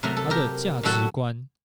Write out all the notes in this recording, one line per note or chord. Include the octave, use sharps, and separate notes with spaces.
C3 F#3 A3 A#4
A4
G4 A#4
A2 F#3 A3 F#4 A4